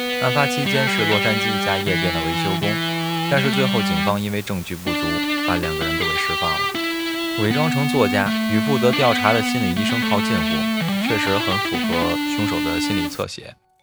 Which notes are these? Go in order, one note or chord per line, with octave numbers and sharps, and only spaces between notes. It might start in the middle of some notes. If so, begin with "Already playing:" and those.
Already playing: B3
G3
A3
G3
E3
G3
E3
E3
G3
A3
G3
D4
G4
E4
G4
E4
B3
A3
D4
B3
A3
B3
A3
E3
G3
D4
D4
E4
G4
E4
B3
A3
B3
D4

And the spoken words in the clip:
案发期间是洛杉矶一家夜店的维修工，但是最后警方因为证据不足，把两个人都给释放了。伪装成作家与负责调查的心理医生套近乎，确实很符合凶手的心理侧写。